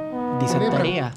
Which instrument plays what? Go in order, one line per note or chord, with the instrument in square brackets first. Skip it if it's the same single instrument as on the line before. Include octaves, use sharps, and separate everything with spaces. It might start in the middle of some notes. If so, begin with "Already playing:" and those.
Already playing: [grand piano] D#4 D#5
[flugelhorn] B3
[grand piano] F#4 F#5
F#4 F#5
F#4 F#5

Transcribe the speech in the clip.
Disentería.